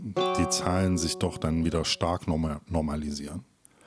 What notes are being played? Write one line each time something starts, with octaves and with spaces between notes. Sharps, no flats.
F#3 G5 D6